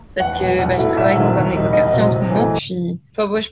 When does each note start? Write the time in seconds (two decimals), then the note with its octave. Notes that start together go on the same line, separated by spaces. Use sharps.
0.20 E2 F#5
0.39 B2 G3
0.58 C2
0.77 B2 A3 E4
0.96 C2 E5
1.16 C3 D#3 F#3
1.35 D#2
1.54 D#3 G3 D#4
1.73 C2 D#5
1.93 C3 F#3
2.12 C3
2.30 E3 A3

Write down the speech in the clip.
Parce que bah, je travaille dans un écoquartier en ce moment, puis enfin, ouais, je